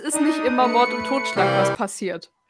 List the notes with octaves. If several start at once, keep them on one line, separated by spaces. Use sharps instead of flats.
D4 D#4 D#6
A3 B4 C#7
C3 E3 G3 A#3 C4